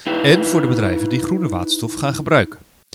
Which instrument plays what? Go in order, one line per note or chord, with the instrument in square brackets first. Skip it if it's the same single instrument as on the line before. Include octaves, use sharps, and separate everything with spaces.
[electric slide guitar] D#4 E4 B4 F5 G5